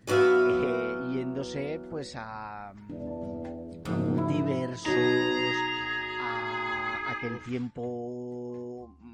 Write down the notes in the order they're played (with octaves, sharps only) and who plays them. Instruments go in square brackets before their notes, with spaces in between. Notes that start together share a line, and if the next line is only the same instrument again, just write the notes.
[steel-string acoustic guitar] E3 F#3 B3 E5 F5
[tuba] E2 [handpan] D4
[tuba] F#1 [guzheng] G#2 [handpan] F3 D#4 A#4
[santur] E4
[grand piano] B2 F#3 D#4 [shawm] G#4 [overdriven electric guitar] A#5